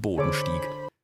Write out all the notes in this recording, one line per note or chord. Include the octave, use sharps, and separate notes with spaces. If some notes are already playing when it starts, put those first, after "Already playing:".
D3 G#4 C5 C#5 B5 D6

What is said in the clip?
Boden stieg.